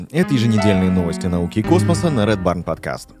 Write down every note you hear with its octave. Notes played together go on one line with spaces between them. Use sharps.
G#3 G#4
E5 F#5 A5
F#3 A#3
G#2 G3 C#4 D#4
D2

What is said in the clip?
Это еженедельные новости науки и космоса на Red Barn Podcast.